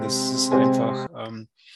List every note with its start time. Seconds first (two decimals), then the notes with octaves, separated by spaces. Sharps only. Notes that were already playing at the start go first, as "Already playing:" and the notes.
Already playing: C3 G#3 C4
0.52 C3 G#3 C4 G#5